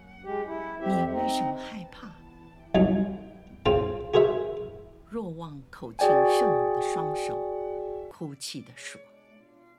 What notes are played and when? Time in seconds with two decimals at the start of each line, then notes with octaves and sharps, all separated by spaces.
0.25 G#3 G4
0.47 E4
0.80 F2 C4 G4 E5
1.12 C4 D#4
2.75 C2 F#3 D#4 G#5
3.66 C#3 C4 F4 F5 G5
4.14 F#4 G#4 A#4 C5 E5
5.99 F#4 G#4 D5 G5 G#5